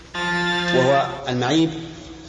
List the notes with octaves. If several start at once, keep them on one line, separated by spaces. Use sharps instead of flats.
F3 A6